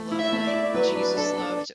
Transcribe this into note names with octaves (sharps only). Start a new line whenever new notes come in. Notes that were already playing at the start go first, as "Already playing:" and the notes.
Already playing: A3
E4
E5
A3
D5
E4
F#3 B4
D4
D4 A4
D4